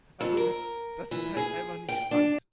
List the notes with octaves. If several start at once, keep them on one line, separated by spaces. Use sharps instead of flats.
F2
A#4
E3
G#4
G5
D4